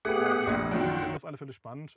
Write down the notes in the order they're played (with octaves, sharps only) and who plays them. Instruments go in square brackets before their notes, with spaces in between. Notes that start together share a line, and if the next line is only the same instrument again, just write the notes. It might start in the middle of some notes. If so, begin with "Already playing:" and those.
[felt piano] A3 B3 [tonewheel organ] G4 G#4 F#5
[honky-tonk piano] F1 [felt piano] A#1
[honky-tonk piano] F#2 D#3 [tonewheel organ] F4 F#5 G5